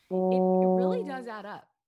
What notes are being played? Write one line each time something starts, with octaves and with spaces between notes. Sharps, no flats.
F#3